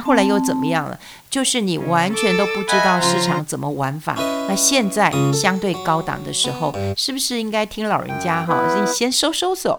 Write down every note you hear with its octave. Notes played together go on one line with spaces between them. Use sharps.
C4 A5
C#3
A4 D6 E6
D#5 E5 F#5 G#5 B5
C#3 F3 F4 C5 A#5
C#4 E4 B4 D#5
C#2 C#3 C#4 D#6
A4
F#3
B3
G2
F#2 G5
B3 E4 B4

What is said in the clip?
后来又怎么样了？就是你完全都不知道市场怎么玩法。那现在相对高档的时候，是不是应该听老人家哈？你先收收。